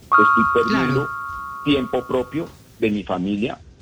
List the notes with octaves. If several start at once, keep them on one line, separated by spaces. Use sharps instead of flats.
C#6 D#6 F6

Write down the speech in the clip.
estoy perdiendo tiempo propio de mi familia